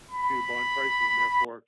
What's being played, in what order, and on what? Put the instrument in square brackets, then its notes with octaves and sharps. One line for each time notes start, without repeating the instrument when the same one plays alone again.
[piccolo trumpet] B5